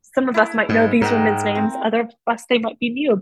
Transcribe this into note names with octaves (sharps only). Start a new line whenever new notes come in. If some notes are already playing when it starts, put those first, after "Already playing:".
E4
G#2
G#2 A#4 F#5 G5
C4